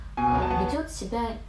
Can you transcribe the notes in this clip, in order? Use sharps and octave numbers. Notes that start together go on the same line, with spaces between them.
B2 G#5
F#3
A5
B3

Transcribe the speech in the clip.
а, ведет себя